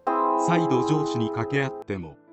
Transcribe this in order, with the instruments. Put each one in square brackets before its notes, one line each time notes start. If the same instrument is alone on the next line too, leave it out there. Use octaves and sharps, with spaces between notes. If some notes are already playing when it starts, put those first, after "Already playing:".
[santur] C4 E4 G#4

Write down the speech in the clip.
再度上司に掛け合っても